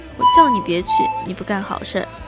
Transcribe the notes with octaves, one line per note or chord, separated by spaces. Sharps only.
B5
A5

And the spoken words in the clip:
我叫你别去，你不干好事，